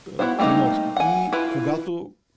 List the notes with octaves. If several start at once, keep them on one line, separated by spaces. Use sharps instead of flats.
B3 E4 F#4 C5
G3 A3 A#3 C4 D#4
F#5 G#5
E4 F4 B4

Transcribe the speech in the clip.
Приморско. И когато